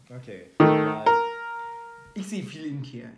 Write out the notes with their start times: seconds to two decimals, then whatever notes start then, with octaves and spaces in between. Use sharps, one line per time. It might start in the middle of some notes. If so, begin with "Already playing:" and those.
0.60 D#3 A3
1.06 A#4